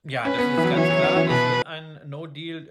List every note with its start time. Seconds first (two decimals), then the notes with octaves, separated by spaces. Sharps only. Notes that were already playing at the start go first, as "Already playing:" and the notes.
0.25 C#4 B4
0.38 B3
0.58 E3
0.64 F#3
0.77 E3 C#5
0.90 F#3
1.04 F#3
1.16 E3
1.29 B2 B4